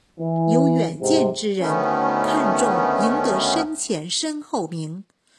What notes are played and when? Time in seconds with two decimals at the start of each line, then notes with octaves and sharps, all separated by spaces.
0.20 E3
1.01 G#2 C3
1.61 D2 D#3 A3 B3 C#4